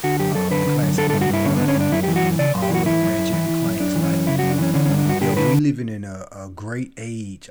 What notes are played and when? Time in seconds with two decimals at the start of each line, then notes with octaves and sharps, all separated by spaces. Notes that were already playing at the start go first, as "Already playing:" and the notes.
0.04 D3 F#4
0.19 F#2 G4
0.35 F#2 A4
0.51 D3 B4
0.66 D3
0.82 F#2
0.98 D3 A4
1.10 G2 A4
1.21 F#4
1.29 G2 E4
1.45 D3 C#4
1.57 D3 B3
1.68 C#4
1.76 G2 D4
1.92 F#2 E4
2.03 E3 G4
2.16 F#4
2.23 F#2
2.39 C#3 D5
2.55 F#2
2.62 G4
2.70 E3 F#4
2.86 E3 E4
3.02 F#2
3.17 F#2
3.33 E3
3.49 E3
3.65 F#2
3.80 F#2 D4
3.96 E3
4.04 C#4
4.11 F#2
4.27 C#3 E4
4.39 F#2 F#4
4.50 D4
4.58 E3 C#4
4.74 D3 C#4
4.86 G2 C#4
4.98 D4
5.05 G2 F#4
5.21 D3 G4
5.37 D3 B4